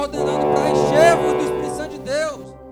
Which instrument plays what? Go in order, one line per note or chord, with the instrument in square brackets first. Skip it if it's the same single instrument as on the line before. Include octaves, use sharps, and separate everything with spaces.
[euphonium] D2 [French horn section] B2 D3 F#4